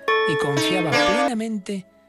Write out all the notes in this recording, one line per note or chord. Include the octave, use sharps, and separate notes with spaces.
A4 C#6 A6
D#4
A#3 B3 D4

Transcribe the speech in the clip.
y confiaba plenamente